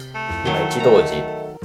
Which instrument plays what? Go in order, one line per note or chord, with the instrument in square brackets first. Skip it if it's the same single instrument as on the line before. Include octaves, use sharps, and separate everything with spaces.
[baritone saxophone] A3
[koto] D#3 F#3 [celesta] G7
[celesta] A#4 D#5 E5 [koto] A#5